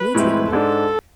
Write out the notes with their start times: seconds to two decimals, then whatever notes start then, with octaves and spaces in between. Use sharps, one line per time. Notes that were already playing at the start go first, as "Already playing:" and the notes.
Already playing: B4
0.15 A2 G#3 C4 E4
0.52 G#2 G#3 D4 A4